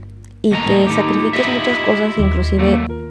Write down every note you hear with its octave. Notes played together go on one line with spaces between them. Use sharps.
D#2 A3 D#5 F5 A#5
D#4 G4
E4 F4 G4 D#5 E5
F#3 A3 A#3